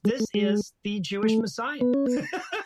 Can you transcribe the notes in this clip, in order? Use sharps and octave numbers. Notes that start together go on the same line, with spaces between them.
G#3
A3
G#3
A3
B3
C#4
B3